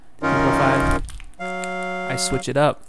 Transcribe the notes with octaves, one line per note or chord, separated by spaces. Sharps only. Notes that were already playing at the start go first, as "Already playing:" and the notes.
F#2 D#3 C#4 D#4 F4 A#4
F#3 F5